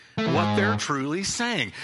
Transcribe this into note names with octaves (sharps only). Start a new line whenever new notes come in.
A3
E3
G#2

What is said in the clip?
what they're truly saying.